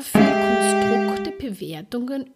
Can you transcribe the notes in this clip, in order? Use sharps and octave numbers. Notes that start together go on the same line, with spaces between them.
G#3 G4 E5 F5